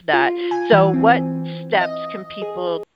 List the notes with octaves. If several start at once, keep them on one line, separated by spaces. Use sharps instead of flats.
F4
G#5
E3
C4
D#5
G#4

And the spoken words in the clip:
that. So, what steps can people